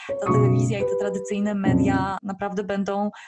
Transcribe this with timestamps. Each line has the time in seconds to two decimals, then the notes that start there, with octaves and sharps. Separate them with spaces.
0.09 C#5
0.26 B1 F#2 C#3 F#3 C#6 D#6
0.80 G4 B4
1.65 F2 A#2 C#3 F3